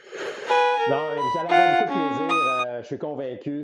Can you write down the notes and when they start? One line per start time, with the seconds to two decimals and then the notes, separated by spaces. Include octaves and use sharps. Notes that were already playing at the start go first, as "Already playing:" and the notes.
0.47 B4 G#5
0.79 A#4
1.18 B5
1.48 F4 F#5
1.88 C#4
2.29 D#6